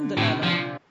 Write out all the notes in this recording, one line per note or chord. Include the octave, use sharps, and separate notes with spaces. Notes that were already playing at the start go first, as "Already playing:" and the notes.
Already playing: D3
A2 C3
A#2 F3